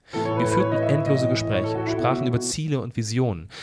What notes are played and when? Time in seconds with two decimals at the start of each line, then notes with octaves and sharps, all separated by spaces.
0.13 A2 E3 A4
0.25 C#5
0.37 B4
0.51 B4
0.60 C#5
0.72 D#5
0.82 E5
1.06 A2 E3 D#5
1.52 C#5
1.64 A4
1.75 F#4
1.87 E4
1.98 B2 F#4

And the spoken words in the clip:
Wir führten endlose Gespräche, sprachen über Ziele und Visionen.